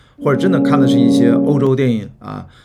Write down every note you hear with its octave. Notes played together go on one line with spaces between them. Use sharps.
C#3 G3 A#3 C#4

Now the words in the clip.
或者真的看的是一些欧洲电影啊，